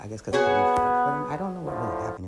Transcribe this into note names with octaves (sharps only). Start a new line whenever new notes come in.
B3 F#4 G#4 C#5
A2 D3 F3